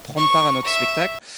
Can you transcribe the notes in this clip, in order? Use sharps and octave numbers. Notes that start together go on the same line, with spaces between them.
C#6
E5